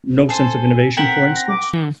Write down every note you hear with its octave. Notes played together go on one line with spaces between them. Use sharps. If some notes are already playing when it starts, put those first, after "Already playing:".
A4 C5 G#5
C4 A#4 F#5 B6
A#6
D6